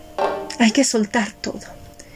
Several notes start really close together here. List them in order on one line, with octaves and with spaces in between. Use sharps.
G3 D4 D#3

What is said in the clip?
Hay que soltar todo.